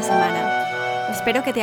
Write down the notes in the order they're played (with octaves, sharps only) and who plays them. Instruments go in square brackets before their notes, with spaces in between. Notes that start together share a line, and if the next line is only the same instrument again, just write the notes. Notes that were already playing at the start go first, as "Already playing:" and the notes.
Already playing: [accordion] B2 A3
G5
B2 F#5
B2
G3